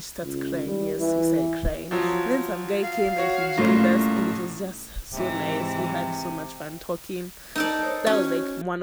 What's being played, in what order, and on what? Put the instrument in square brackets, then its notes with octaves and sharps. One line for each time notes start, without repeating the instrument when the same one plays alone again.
[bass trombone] C#2
G3
E3
[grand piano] F3 F#3
[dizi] F5
[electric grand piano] F#4 C#5
[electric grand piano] C2 A#3 A#6 [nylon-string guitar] A2 C#4 F4
[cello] G#2 E3 [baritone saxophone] C3
[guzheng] D#4 A4 D5 [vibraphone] A#4
[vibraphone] C5 C#5 D#6
[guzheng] C#4 [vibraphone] F#4